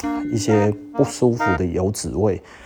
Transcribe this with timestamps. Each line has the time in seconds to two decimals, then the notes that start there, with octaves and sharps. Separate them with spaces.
0.03 A#3 D4
0.49 D#4 A#4 F5
0.94 A#3
1.39 D#4 A#4 F5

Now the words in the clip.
一些不舒服的油脂味。